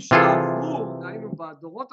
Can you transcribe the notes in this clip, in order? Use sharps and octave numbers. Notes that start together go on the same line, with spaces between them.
C3 E3 F4 G#4 A4